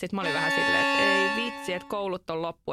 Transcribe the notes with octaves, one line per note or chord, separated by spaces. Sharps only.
C#4 A5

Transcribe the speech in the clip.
Sitten mä olin vähän silleen, että ei vitsi, että koulut on loppu.